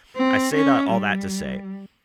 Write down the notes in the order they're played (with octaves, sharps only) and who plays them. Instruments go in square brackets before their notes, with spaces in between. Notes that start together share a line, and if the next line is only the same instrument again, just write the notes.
[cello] C4
C#4
G3